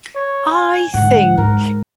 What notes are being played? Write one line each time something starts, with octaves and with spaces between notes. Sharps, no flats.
C#5
G#5
G#2 D3 F#5
G#2 A#4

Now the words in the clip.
I think